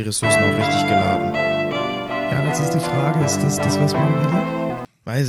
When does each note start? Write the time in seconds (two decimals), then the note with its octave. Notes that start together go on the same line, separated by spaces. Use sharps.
0.22 G2 D3 A3 E4 E5
0.60 G2 D3 A3 E4 F5
0.97 G2 D3 F3 A3
1.34 G2 D3 F3 A3 E5
1.72 B2 G3 D4 F4 D5
2.08 B2 G3 D4 F4 E5
2.45 E3 B3 D4 F4
2.83 E3 B3 D4 F4 F5
3.20 G2 D3 G3 E5
3.57 G2 D3 G3 E5
3.94 E3 A3 C4 E4 C5
4.31 E3 A3 C4 E4
4.69 B2 B3